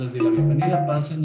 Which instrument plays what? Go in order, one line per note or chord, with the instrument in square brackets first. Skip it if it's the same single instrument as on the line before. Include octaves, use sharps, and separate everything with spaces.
[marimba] E4
D3
F#5
F5